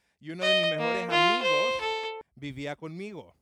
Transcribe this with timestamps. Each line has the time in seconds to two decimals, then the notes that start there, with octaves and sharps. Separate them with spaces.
0.42 D#5
0.79 A#3
1.10 F4
1.42 C5
1.81 A4